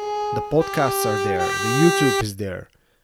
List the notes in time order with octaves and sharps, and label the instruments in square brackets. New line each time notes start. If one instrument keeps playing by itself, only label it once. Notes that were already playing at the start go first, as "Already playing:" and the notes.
Already playing: [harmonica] G#4
G4
G4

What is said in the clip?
The podcasts are there. The youtube is there.